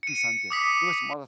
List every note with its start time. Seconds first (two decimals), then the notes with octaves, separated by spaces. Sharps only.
0.03 C#7 D#7
0.50 D6 D#6 B6